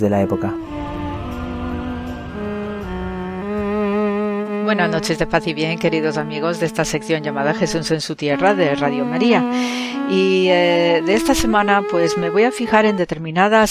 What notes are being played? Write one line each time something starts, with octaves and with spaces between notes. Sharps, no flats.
E4
D4
B3
G#3
F#3
G#3
G#3
A3
A3
C#4
B3
C#4
D4
E4
G#4
A4